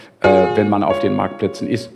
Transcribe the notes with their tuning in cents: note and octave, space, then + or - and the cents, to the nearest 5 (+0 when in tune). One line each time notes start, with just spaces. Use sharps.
F4 +45 G#4 +0
F4 -10 C#5 +0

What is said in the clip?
äh, wenn man auf den Marktplätzen ist.